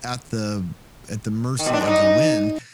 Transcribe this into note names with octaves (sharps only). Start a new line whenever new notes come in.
D#3
B2
D4
G#3
D#4